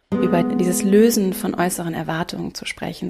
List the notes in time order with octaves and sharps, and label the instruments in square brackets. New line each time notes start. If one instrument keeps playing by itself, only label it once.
[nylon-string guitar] G#3 B3